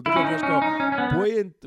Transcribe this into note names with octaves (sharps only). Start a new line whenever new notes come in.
E4
C#4
D#4
C#4
D#4
C#4
C#4
B3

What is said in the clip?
državi, znaš kao, pojent,